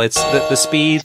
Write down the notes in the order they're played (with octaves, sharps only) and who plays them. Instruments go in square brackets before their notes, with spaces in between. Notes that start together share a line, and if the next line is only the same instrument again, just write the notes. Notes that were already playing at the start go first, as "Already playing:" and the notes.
[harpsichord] D#3 F#4 C#5 F5 A5 A#5